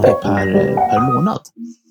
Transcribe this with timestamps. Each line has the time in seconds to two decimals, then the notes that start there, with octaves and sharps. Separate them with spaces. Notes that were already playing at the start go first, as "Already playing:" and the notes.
0.04 C#5
0.25 G2
0.37 A#6
0.54 G3
0.77 F#5
0.97 D#6